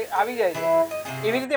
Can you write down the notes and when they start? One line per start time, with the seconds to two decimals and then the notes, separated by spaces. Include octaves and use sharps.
0.16 A4
0.54 E3 E4 G#4 B4
0.91 D#5
1.05 C3 F4 F#4 G#4